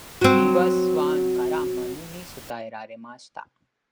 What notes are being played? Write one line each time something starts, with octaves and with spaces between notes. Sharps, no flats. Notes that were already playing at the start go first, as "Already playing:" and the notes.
F#3 C4